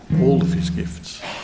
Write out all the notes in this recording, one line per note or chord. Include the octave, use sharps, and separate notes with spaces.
D#1 D#3 F3